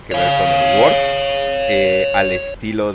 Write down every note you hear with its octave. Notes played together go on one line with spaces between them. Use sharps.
C#5 F5